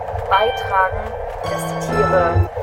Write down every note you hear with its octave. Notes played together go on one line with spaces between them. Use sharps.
G5
E3 C#6 G6
E2 F4 G#4 A4 E6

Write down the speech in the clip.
beitragen, dass die Tiere